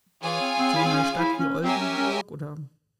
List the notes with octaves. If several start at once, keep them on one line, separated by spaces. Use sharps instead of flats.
E3 F4 G#4 C#5 F5 G#5
C4
C4
E4
C4
C#4
E4
C#4
C4 G4 A#4 C#5 E5 G#5
C#4
C#4